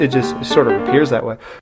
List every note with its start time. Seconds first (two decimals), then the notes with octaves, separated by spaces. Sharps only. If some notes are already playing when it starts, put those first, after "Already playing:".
Already playing: F1 D#3
0.12 F#4
0.22 D#2 G4
0.50 D4 A4
0.69 G4
0.79 A#3
0.88 F#4